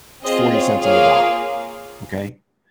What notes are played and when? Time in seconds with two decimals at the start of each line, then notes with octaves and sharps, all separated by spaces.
0.23 C4 F4 G#4 C5 D#5
0.54 C#5
0.82 A#3 F4 G#4 C#5 F5